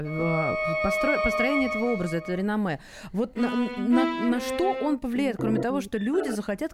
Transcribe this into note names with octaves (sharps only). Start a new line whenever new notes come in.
D#5 C#6
B3
E4
C4
G#3
C3 C#4 E4 F4 A#4 B4
G3
A6
D4 G#4 A4 E5 F#5